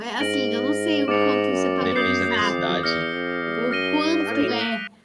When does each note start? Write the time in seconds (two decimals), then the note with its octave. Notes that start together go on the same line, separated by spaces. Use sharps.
0.20 G#2 F6 A#6 D7 F#7
1.08 G#2 D6 F6 A6 C#7 F7
1.52 F#2
1.95 F#2 D#6 G6 C7
2.40 F2
2.83 E2 F6 A#6 C#7
3.13 F2
3.42 E2
3.71 F#2 F6 A#6 D#7 G7
4.01 G2
4.30 A2
4.59 F#6 B6 D7 F7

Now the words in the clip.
é, Assim, eu não sei o quanto isso é Depende da padronizado. densidade. O quanto Exatamente. é